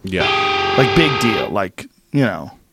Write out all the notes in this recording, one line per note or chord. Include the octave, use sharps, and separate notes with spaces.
G4 G#4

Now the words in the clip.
Yeah. Like big deal, like, you know,